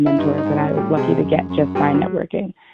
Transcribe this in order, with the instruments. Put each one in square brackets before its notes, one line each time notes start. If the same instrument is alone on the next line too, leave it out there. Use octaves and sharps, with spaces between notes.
[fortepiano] E4
[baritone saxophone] G2 [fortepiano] D#4
[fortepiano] D#4
[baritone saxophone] G#2
[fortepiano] C#4
[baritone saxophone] A2
[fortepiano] G3
[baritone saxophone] C3 [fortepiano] G#3
[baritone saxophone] F#2
F#2
[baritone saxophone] G2 [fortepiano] G3
[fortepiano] F#3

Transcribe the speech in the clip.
mentors that I was lucky to get just by networking,